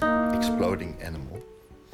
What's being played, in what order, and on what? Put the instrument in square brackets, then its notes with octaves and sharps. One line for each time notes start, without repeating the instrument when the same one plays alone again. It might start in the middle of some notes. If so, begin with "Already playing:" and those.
[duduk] A#3 [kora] D#4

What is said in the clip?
Exploding Animal.